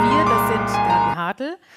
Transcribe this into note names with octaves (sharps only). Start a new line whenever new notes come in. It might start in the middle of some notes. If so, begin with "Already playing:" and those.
Already playing: C2 A#2 G#3 A#5
C6
D6
G#5
A#5